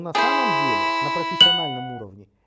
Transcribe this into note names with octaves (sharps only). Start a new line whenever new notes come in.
E4 G#4 C5
F#5 F#7